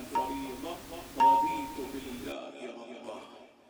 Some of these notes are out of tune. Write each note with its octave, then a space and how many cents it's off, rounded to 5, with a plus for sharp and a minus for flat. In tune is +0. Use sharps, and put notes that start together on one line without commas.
A#5 +5
A#5 -10